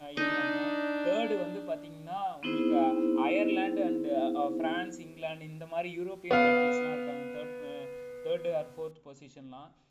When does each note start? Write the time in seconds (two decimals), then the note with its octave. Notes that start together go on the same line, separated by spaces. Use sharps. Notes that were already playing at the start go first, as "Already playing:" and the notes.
0.17 D4 D#4 D#5
2.43 B3 C4 D#4 E4 G#4 C5
6.31 B3 F5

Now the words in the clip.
இருக்காங்க. தேர்டு வந்து பார்த்தீங்கன்னா உங்களுக்கு அயர்லாண்டு அண்டு ஃப்ரான்ஸ் இங்கிலாந்து இந்த மாதிரி யூரோப்பியன் கண்ட்ரீஸ்லாம் இருக்காங்க. தேர்ட் தேர்டு ஆர் ஃபோர்த் பொசிஷன்லாம்